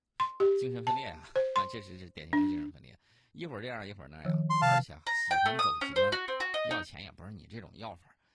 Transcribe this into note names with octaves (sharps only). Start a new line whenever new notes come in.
C6
G4
A5
C5
C6
D4
D#3 F3
C6
C3 F5 A5
A#5
G5
A3
D#6
C#4
C5
F#4
C4
F#4
D#5
D#4